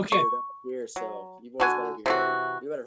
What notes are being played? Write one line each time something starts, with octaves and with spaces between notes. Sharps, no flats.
C#6
F#3
D3 F#4 G#5
C3 E3 F#4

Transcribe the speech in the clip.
okay. up here, so you boys better be ready. We better